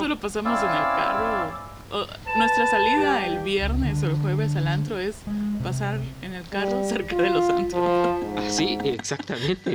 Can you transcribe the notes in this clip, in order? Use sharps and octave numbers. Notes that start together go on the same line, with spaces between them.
C4 C#4 E4 D5 F5 E6
B4 A5
G2 G4
C#2
D3
G#3
C3
G3
F4
F3
G#2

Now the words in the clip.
solo pasamos en el carro nuestra salida el viernes o el jueves al antro es pasar en el carro cerca de los antros. Ah, sí, exactamente.